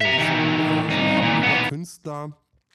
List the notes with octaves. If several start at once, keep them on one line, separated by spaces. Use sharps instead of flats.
E5 A#5
D#3 E3
C2 D#4
A#2 E3
B3 D#4